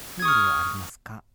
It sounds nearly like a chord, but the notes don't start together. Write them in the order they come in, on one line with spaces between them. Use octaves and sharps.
G#6 D#6 C#6 F6